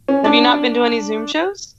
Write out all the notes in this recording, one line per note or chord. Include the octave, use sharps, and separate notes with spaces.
C#4
D4